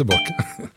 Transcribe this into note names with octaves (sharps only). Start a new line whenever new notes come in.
G5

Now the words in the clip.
tilbake.